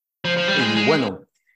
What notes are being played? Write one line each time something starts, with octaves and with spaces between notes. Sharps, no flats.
F3
F3
G3
G#3
G#3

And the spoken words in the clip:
Y bueno,